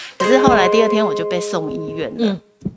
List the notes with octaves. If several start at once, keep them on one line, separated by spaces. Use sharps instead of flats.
G#3 C5